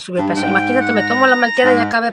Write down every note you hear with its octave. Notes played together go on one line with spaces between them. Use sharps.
G2
G#2 G5
F#5
A#5
G#2